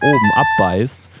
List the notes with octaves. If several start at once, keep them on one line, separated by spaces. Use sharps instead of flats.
G#5
B5
A5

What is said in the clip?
oben abbeißt,